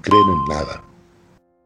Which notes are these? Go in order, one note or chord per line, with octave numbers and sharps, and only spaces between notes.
C6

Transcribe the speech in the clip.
creen en nada.